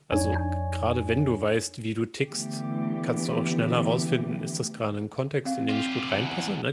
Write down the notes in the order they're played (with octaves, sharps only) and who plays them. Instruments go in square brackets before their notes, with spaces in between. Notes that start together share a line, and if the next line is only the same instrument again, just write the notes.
[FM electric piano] F2 D4 D#4 C#5 G#5
[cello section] D3 E3 A3 B3 G4
[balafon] C4 F5
[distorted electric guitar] F4 G4
E2 D3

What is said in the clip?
Also ja. gerade wenn du weißt, wie du tickst, kannst du auch schneller rausfinden, ist das gerade ein Kontext, in den ich gut reinpasse? Ne?